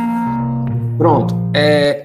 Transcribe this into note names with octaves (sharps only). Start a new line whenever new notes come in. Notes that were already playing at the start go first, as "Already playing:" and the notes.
Already playing: F3 A#3 A#5
C2
A#2
F3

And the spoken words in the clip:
Pronto. É,